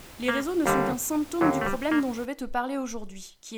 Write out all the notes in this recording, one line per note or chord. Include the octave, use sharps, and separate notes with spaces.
A#3
D#2 D3 G3
D#2 D3 F#3
A3
G3
A#3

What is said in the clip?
les réseaux ne sont qu'un symptôme du problème dont je vais te parler aujourd'hui, qui